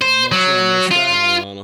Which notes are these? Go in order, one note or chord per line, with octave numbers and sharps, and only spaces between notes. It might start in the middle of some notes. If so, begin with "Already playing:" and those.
C5
F#3
F4